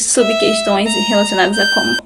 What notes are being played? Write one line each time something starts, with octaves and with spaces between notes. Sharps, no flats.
E5
A#5
G6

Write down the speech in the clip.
subquestões relacionadas a como